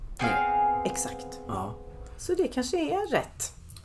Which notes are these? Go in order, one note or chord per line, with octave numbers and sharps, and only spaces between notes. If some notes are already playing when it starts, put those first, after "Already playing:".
B3 C4 G#4 F5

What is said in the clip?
ner. exakt. Ja. Så det kanske är rätt.